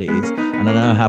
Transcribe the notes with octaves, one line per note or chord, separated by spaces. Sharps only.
G#3 B3
A#3 C#4
B3 D#4
B3 D#4
A#3 C#4
B3 D#4